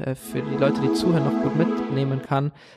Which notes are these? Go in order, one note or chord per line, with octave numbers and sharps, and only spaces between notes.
A3 B3 E4 G#4